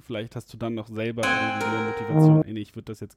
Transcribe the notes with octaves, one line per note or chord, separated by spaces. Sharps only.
C4 F#5 G#5
A#4
D#3